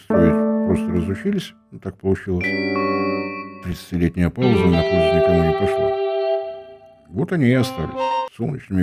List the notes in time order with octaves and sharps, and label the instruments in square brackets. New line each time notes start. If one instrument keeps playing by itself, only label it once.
[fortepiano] A3 D5
[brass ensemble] G2 F#3 C#4 [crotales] B6 D7
[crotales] C#6
[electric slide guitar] G3 [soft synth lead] A4
[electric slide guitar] G4 [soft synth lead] E5
[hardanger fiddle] C4
C5 A#5